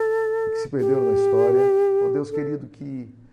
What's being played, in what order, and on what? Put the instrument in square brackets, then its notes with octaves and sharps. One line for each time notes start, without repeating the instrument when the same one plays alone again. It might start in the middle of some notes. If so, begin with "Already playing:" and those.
Already playing: [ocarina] A4
G4
A4